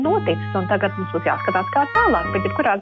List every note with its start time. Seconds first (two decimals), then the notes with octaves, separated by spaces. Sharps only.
0.04 G#2 G#4
0.82 D4
1.37 C#6
1.80 A#4
1.95 C2 D#5
2.25 G2 C#6